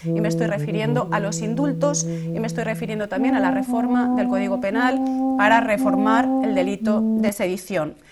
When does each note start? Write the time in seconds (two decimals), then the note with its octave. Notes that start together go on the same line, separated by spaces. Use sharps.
0.02 E3
0.54 D3
0.67 E3
0.81 D3
1.00 F#3
1.07 E3
3.15 C4
3.66 B3
4.71 C4
5.76 C4
6.80 A3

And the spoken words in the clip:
Y me estoy refiriendo a los indultos y me estoy refiriendo también a la reforma del Código Penal para reformar el delito de sedición.